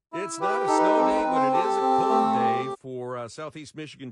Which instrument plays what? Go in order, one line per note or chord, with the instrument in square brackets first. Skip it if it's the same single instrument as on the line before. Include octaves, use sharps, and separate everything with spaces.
[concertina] E4
G4 B4
D#4 A4
B4
C4 A4
B4
C4
C5
G4 A4
C4
A3
G4